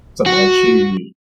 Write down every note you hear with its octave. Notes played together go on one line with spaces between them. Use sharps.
F#4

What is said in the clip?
怎么去